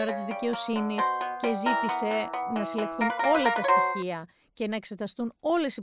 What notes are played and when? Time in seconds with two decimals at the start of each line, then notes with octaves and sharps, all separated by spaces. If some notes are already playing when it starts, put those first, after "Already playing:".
Already playing: C#5
0.09 C#3
0.31 G3
0.53 A#3
0.76 D3
0.98 B2 C5
1.21 B3
1.44 G3
1.66 E3 A#4
1.89 B3
2.11 E3
2.34 B3
2.56 E3
2.78 E3
3.01 A#3 A#4
3.10 B4
3.19 A#3 A#4
3.35 B4
3.45 A#3 A#4
3.56 B4
3.64 C#5
3.68 F#3 C5